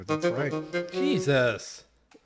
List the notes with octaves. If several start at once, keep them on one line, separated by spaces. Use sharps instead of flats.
D#3
F3
C#3
D#3
F3
F#3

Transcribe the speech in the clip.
it, that's right. Jesus.